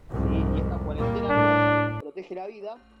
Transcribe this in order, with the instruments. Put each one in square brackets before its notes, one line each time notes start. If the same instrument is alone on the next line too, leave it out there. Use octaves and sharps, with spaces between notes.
[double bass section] C2 F2 G#2
A#2 G3 A#3
[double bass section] A2 [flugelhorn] D4